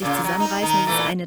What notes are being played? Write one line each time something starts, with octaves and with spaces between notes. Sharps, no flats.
A#2 C#3
F#3
D#4
D#3 D#4
A#2 E3 A3